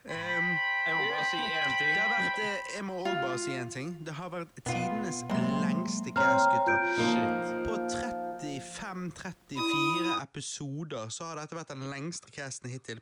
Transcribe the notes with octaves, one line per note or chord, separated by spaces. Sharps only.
C5 G5 B5
F4
B2 B3 F4
C3 F#3 G#3 A#3 C6
C4 C#5 A#5 F6
F4 G6 D7
F3 A#3 D#4
E4 D#6